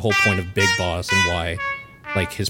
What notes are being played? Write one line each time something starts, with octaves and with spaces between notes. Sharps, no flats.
G4
A#4
B4
C#5
D4